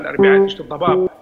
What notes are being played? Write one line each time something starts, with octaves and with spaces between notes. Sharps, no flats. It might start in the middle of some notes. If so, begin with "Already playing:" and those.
G3
F#3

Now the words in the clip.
الأربعاء تشتي الضباب